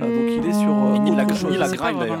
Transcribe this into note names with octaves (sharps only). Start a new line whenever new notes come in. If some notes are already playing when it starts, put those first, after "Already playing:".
Already playing: A#3
G#3
F#3